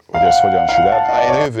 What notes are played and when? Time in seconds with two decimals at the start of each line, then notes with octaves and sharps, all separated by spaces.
0.14 F5
0.25 F#5
0.69 F5
0.77 F#5
0.92 A5
1.09 D#5
1.18 D5
1.29 C#5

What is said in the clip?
hogy ez hogyan sül el. Én a jövő